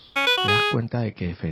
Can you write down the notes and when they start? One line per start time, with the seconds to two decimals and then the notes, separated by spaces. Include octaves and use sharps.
0.16 C#4
0.27 B4
0.37 F#4
0.48 G#4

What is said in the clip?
te das cuenta de que